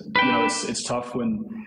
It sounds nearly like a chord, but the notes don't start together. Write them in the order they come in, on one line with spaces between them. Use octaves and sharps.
B4 G5 D4